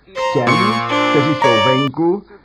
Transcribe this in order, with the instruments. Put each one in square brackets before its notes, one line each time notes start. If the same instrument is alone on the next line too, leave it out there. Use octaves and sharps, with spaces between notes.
[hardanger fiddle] C5 A#5
[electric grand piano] A#2 C6 C#7 [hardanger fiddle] C#6
[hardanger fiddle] D4 C5
[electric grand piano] C#5 A#5 [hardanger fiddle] D5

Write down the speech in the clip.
k těm, kteří jsou venku,